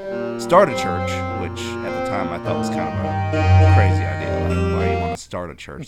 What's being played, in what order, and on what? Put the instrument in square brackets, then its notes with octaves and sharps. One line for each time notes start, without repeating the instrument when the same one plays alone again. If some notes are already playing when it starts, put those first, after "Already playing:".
Already playing: [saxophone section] G3
A#2
G3
[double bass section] F#2 [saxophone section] C4
[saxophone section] C4
A#2
A#2
C4
A#2
[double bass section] A2 [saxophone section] D#3
[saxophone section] D#3
[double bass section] G2
[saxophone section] D#3
[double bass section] F#2 [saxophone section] D#3
[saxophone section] D#3
D#3
[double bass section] F2 [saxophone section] G3
[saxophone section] G3
A#3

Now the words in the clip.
start a church, which at the time I thought was kind of a crazy idea. Like, why do you want to start a church?